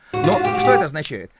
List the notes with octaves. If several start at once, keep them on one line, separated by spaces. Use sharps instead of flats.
F#4
F4
F#4
G4
F#4
G4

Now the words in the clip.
Но что это означает?